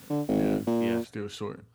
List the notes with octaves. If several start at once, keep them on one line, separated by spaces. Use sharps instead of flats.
D3
G#1
A#2